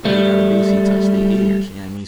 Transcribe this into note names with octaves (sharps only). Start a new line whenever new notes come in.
G3 A3